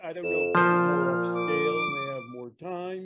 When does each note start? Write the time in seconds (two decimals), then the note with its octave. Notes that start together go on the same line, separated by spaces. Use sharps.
0.23 F2 E7
0.55 A#2 F3 C5 F6
1.34 D6